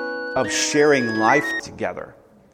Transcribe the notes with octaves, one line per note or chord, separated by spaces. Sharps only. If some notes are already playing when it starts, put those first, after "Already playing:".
Already playing: B3 C#4 E4 F#6
D#4 A#6
G#6
G#6
F#4
E4
B6
A#6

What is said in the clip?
of sharing life together